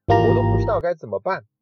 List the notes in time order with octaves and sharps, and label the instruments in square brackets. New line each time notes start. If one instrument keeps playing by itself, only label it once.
[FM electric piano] G#1 E3 A#3 F4 G4 A#5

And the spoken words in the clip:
我都不知道该怎么办，